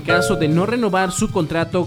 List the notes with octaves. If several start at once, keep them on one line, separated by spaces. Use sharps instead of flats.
A4 C#5 F5 F6
D#6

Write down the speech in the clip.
caso de no renovar su contrato